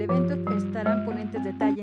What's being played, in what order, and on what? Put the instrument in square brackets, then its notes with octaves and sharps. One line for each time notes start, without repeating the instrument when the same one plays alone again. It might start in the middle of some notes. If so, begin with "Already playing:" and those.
Already playing: [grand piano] G2 G3 F4
[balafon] F3
G3
G#3
A#3
C4
C#4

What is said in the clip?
evento estarán ponentes de talla